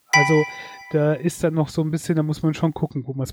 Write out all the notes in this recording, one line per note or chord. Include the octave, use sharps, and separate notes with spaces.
G5 B5 B6